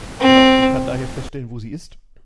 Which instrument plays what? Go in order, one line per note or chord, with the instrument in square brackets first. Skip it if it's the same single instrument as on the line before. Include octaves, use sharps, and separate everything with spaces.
[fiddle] C4